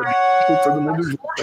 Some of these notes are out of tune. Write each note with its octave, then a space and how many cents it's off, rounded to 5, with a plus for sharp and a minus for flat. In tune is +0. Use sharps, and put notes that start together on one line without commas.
C#5 +0 F#5 +0